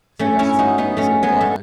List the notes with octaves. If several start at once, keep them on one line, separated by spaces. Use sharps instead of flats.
A3 C#4
C#4 E4
D#4 F#4
B3 D#4
A3 C#4
G#3 B3
A3